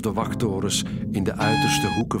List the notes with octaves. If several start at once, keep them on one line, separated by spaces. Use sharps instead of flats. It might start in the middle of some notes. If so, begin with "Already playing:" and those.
F2 G#2 C3
D3 G#5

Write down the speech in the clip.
de wachttorens in de uiterste hoeken